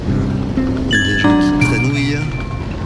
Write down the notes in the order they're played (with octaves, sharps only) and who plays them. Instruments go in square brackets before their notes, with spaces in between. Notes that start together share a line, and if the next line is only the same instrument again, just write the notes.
[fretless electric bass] G2 C3
C4
[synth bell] G#6 A6 F#7
F#3 D4 A#5
[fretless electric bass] B2 [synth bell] D7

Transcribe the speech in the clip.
Il y a des gens qui traînouillent.